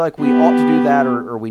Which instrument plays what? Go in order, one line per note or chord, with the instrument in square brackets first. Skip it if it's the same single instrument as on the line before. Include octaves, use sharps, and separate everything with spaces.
[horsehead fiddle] B3 G4